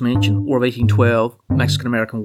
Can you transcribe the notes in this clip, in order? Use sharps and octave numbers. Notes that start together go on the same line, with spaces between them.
G#2 D4
G#2
G2 D3 C4